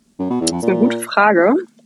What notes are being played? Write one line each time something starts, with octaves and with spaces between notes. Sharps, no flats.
F#2
B2
E2
F2
A#2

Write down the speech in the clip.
das ist eine gute Frage,